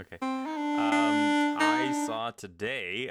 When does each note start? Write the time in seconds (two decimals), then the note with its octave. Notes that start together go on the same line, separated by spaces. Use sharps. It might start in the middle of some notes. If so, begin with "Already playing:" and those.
0.22 C4
0.46 D#4
0.57 D4
0.92 D4
1.60 D#4
1.84 D4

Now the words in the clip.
Okay. Um, I saw today.